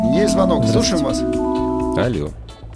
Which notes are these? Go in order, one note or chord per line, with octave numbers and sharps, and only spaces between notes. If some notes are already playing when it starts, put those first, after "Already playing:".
Already playing: F#3 A3 E5
C4
E4
B3
D#4
F#4
A5
C4 B5
E4